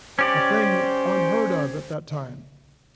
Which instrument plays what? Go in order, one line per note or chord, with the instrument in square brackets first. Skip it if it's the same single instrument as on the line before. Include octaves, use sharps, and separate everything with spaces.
[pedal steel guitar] C#4 G4 D5 [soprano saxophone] C5